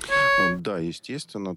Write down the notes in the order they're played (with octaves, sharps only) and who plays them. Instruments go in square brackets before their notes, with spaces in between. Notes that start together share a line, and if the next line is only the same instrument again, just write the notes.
[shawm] C#5